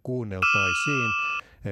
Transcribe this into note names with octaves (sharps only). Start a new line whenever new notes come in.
D6 E6 F6 D#7 E7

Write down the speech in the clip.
kuunneltaisiin. Ja